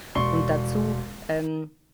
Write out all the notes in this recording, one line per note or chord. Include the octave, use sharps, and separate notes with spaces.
E1 D5 C6 C#6 C7 G7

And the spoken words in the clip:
Und dazu ähm,